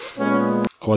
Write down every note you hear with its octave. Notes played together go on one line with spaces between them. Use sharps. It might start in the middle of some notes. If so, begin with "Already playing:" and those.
A#2 G#3 B3 C#4